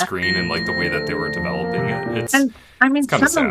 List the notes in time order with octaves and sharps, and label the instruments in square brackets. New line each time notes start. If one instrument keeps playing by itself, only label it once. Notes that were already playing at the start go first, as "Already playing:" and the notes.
[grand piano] F3 [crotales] A#6
[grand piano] A2
F3
C4
D3
A3
D4
D3
F2
A#3
A#3
C3
G4
A#2